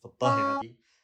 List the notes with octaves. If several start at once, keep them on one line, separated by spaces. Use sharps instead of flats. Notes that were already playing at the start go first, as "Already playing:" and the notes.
C#4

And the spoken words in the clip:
فالظاهرة دي